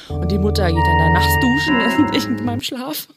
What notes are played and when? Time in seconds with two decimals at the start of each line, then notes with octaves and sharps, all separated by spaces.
0.10 E2 D3
0.76 A#5
1.68 F#3 C4 E4
1.98 G#2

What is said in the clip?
Und die Mutter geht dann da nachts duschen und ich mit meinem Schlaf.